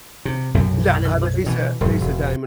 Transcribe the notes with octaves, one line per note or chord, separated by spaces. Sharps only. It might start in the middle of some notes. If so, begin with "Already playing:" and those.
C3
B1 F#2 A2 C3
B2 E3
E1 G#2 F#3
E1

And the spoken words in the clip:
لا على هذا ليس ليس دائما